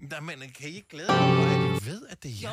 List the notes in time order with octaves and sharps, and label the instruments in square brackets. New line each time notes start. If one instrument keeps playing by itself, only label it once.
[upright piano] G2 F#3 [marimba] C3 F3 [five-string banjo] C4 G4 [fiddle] C#4 A4